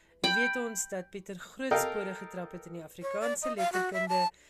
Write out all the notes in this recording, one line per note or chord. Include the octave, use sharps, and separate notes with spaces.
G5 B5
A4 A#4 D#5 F5 G5
C#5
D5
D#5
F5
F#4
E5
A5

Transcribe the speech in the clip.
weet ons dat Pieter groot spore getrap het in die Afrikaanse letterkunde